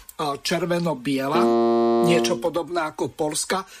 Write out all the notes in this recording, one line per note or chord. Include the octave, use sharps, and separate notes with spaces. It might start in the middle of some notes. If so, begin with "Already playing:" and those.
A#2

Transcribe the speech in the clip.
červeno-biela, niečo podobné ako Polska,